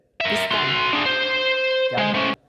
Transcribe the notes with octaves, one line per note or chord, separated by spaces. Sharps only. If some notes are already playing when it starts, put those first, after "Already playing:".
A#4 E5
F#4 C6
D4 G#4
C5
G#3
A3 C#4